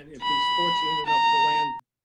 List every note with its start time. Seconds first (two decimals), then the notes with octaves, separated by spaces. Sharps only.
0.23 B5
1.07 A#5